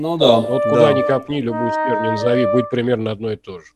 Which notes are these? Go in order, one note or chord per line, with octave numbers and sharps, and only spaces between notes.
D5
D#4
D5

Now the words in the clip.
Ну да. Вот куда да. ни копни, любую сферу не назови, будет примерно одно и то же.